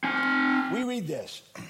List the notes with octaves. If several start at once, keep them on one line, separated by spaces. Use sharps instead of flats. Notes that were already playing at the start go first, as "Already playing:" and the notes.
C4 G#5